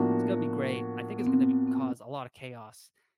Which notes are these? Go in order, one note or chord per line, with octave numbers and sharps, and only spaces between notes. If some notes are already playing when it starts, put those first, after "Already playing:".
Already playing: A2 F3 A#3 B3 D4 F#4
B3
C4
C4